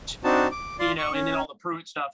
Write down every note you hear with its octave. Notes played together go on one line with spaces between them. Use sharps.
C4 D4 D#4 F#4 A5
D6
F4 D5 C6
C#6
C#4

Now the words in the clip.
you know, and then all the Pruitt stuff.